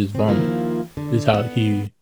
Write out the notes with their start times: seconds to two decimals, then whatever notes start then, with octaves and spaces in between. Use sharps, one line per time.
0.15 C4 G#4
0.28 D#3 F3 A#3 E4 F4
0.97 D3
1.32 B3 D5 F#5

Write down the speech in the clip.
his vomit. Is how he